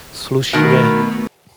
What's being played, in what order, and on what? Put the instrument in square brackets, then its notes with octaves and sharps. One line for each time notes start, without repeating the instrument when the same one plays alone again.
[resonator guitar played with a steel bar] B2 D#3 [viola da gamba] A3 B3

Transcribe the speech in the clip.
slušně,